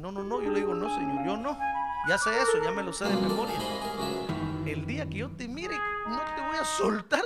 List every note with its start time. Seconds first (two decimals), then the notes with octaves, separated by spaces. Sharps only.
0.18 G4
0.34 G#4
0.46 D4
0.72 E6
0.86 G#5
0.99 C#4
1.17 F5
1.59 G#5
1.74 B5
1.88 B5
2.05 F#6
2.21 D6
2.32 A#4
2.47 A4
2.59 A#5
2.74 C#4
3.03 C#2 G2 B2 G#3 A#3 C4
3.29 A4 A#4 D5
3.46 D#4 G#4 F5 G#5 C#6
3.59 G#2 C3 E4 D#5 B5 C6
3.81 G#4 A#4
3.97 C#2 F#3 G#3 E5
4.29 F#2 D#3 E3
5.62 G#4
6.05 D#4